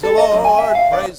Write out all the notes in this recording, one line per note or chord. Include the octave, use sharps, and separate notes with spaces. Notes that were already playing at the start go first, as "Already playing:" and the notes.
A4
D#5
F#2
G#5
E5
F5
D5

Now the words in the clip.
the Lord, praise